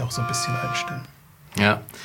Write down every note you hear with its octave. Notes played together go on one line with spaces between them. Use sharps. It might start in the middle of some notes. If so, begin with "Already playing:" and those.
F4 D6